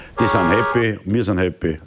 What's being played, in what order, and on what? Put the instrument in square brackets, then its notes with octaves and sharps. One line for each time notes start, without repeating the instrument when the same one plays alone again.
[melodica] G4 G#4 A#4 C#5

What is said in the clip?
Die sind happy, wir sind happy.